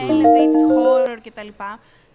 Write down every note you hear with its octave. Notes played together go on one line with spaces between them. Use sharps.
D#4 D#5
A#4 F5
D#4 D#5
D#4 F5
C5
C5